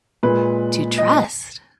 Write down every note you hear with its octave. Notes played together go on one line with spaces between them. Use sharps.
A#2 G#3 B4
D#5